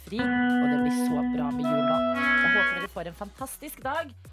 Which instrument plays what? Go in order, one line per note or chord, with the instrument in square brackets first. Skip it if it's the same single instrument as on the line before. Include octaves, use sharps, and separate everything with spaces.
[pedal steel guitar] B3
[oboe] E5
C#4